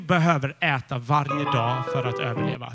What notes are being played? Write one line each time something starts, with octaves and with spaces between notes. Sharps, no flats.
D3 C#5 D#6
A4 G#5 B5 D6 D#6
E4
B4
G4
D#3 G3 C5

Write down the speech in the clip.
behöver äta varje dag för att överleva.